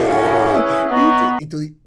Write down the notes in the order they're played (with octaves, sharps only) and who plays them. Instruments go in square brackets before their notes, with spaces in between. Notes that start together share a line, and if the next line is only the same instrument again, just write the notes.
[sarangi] C#4 [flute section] F#4 A#4 C#5 F#5
[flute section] E4 G#4 B4 E5
[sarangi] B3 [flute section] B4 D#5 A#5 C#6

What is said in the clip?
y tú, y tú-